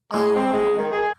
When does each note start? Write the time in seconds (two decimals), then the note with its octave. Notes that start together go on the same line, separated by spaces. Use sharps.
0.12 G#3
0.35 C4
0.52 G#3
0.77 D#3
0.92 G#4